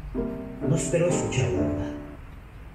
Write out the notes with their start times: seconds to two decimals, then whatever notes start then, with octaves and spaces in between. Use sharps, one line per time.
0.15 C3 G3 A#3
0.61 C3 D#3 A3 D4
1.08 A#2 G3 C4 D#4 A4
1.54 D2 D3 A3 D4